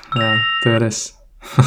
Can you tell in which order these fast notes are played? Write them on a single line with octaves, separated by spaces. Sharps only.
E6 F7 A#6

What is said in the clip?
ja, to je res.